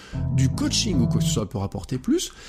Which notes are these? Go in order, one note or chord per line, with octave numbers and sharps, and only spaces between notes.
F1 E2 C3
A1 G#2
G#1 F#2 D3 E3